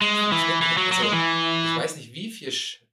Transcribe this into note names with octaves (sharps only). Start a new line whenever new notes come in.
G#3
E3
E3
F#3
F#3
G#3
E3